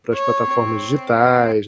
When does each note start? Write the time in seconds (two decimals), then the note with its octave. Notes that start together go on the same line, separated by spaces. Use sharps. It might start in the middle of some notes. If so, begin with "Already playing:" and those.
0.14 C#5
0.46 C4